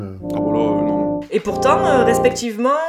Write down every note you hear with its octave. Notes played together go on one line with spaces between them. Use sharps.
G#1 F3 D4
A#1 F2 G#3 G4 C5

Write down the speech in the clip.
euh, Ah bah là, euh, non, non. Et pourtant, euh, respectivement,